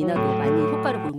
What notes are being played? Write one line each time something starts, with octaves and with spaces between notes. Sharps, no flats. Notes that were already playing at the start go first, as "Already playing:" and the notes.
Already playing: F#3
A2
A3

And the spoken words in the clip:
인하도 많이 효과를 본